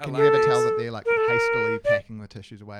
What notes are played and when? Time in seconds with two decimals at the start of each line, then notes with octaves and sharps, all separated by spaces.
0.17 A4
1.06 A#4
1.17 A4
1.28 A#4
1.85 D5